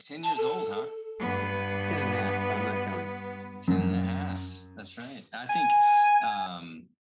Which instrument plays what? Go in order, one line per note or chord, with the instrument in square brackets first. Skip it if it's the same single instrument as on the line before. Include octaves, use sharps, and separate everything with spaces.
[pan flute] A5
A4
[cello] G2 B3
[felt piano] F#2
[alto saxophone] G#5